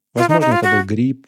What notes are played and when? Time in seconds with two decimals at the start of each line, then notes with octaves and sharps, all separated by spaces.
0.18 F4
0.29 D#4
0.41 D#4
0.52 F4
0.63 F#4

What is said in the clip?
Возможно, это был грипп,